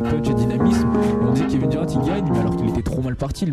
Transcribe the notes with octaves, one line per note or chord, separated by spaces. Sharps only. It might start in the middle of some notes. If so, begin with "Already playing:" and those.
Already playing: A#2
G#3
D#2
G#3
C2
D#3
C#2
F3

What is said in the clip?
punch et dynamisme. Et on disait Kevin Durant il gagne, mais alors qu'il était trop mal parti le